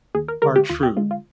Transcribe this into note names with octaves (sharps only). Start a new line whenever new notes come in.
D#2 G#4
A#4
D3 G#3 A#4
G4
D#2 F4
G4
D3 G#3 F4
F4